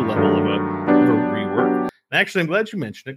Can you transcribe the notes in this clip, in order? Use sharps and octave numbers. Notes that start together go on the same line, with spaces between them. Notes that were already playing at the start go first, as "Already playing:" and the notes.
Already playing: G2 D#3 F#3
G2 D#3 F#3 A3
F#3 B3 D4 G4
F#3 B3 D4 G4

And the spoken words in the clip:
level of a of a rework. And actually, I'm glad you mentioned it.